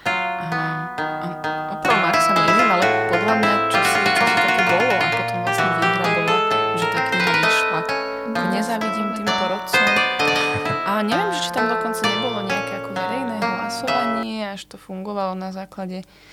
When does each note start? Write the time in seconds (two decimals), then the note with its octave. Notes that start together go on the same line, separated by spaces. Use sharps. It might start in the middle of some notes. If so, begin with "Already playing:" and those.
0.05 F#3 F4
0.52 B3
0.98 D#3
1.44 D#3
1.85 F#4
1.90 E3 F4
2.13 E4
2.36 G#3 E4
2.48 E4
2.59 F4
2.82 A2 F#4
3.13 F4
3.28 C4
3.43 E4
3.74 G3 F4
3.85 F#4
3.95 F4
4.06 F#4
4.16 A#3 F4
4.27 F#4
4.37 F4
4.48 F#4
4.58 F4
4.67 A#2 F#4
4.80 F4
4.90 F#4
5.01 F4
5.12 A#2
5.47 G4
5.58 E3 F#4
5.82 G4
6.04 G#3 G#4
6.28 A4
6.51 A2 A4
6.82 A#4
6.97 C4
7.12 C5
7.20 B4
7.27 A#4
7.34 B4
7.43 A3 D#5
7.89 C#4
8.35 F3
8.81 E4
9.27 F#3 D5
9.73 B3 C5
9.87 D#5
9.96 D5
10.19 D3 D#5
10.27 D5
10.36 D#5
10.65 E4
11.12 F3
11.57 A3
12.04 A#2 D5
12.50 C#4
12.96 F#3
13.42 A#3
13.87 C#3 E5